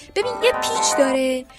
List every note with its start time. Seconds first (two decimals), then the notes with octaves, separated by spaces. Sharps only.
0.21 G3 A3
0.41 D#5 G5 A5
0.53 B3 C4
0.75 F3 G#3 B3 A4
0.91 D5 D#5 F#5 B5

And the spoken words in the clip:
ببین یه پیچ داره.